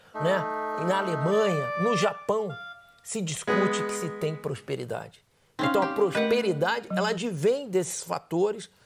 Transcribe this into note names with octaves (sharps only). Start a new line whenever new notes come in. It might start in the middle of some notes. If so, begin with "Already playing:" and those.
A3 D#4
D5 D6
F5
G#3 B3
C4 C#4 D#4 F5
G4
A3 A#4 B4 D#5 F#5
F#3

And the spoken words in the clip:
né? na Alemanha, no Japão, se discute que se tem prosperidade. Então a prosperidade, ela advém desses fatores